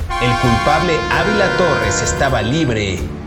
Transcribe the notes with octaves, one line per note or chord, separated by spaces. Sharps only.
F4 G5 C6 C#6
B2 A#4 B4 G6